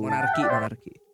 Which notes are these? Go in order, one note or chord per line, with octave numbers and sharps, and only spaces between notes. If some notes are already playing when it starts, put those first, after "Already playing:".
A5
F#5
G5
E5
D5
C5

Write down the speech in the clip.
monarki, monarki.